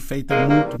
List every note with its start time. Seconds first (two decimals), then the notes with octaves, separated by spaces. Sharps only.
0.30 E2 C3 D#3 G3 G#3 A#3
0.49 G#3 A#3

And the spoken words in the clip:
feita muito